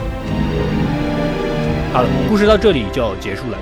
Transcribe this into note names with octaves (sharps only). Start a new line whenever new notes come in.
D#3 G#3 B3 A#5
C#3 E3 A#3 G#5
D#3 A#3 G#5
C#3 F#3 B3 A#5